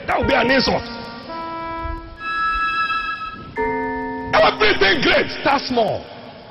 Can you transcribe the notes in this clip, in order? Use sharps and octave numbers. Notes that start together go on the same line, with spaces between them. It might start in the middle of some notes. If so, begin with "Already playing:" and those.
A#4
A#3
E4
E6 G#6
C4 A4 A#5 A6 C7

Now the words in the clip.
That will be an insult. Everything great, start small.